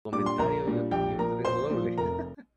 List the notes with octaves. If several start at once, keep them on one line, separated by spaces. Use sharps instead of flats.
A#2 G3 D4 D6
C6
A#1 A#4 A#5
A#2 G3 D4
A#1 G4 G5
A#2 F3 A#4 A#5
A#1 C5 C6
A#2 F3
F1 A#4 A#5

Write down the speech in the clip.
comentario y, y ahorita tengo doble.